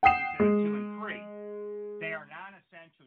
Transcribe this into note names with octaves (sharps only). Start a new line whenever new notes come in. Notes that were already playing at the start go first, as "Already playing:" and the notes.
F#5 G5 D#6 C7 E7
G#3